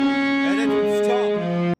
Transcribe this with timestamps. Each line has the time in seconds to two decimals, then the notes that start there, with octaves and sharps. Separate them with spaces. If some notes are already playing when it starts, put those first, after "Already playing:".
Already playing: C#4
0.66 G#3
1.38 F3